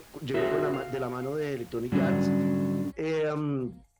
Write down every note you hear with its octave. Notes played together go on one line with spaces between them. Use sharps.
F4 F#4 G#4 A#4 C#5 E5
F5
G#2 D3 F#3 G3 C#4 D4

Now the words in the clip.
llegó con la, de la mano de Electronic Arts. Em,